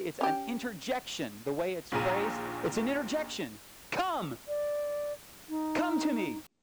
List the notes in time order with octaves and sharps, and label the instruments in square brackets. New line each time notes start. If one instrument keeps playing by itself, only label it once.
[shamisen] C#4 G4
[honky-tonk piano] A#1 D#2 A#2 G#4 A#5 D#7
[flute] D5
D#4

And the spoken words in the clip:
It's an interjection. The way it's phrased, it's an interjection. Come. Come to me.